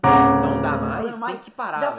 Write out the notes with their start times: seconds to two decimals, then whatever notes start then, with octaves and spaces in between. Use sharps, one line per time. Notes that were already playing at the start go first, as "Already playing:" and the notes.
0.03 D1 C#3 C#5 F#5 A#5 D6